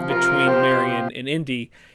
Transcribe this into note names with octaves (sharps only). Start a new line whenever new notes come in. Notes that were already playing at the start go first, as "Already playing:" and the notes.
Already playing: C3 F3
F4 A#4
C3 F3 G4 C5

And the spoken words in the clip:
between Marion and Indy.